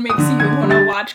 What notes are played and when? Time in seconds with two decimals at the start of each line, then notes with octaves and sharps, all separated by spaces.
0.10 D#6
0.18 D3
0.40 D3 G#6
0.63 G3
0.71 A6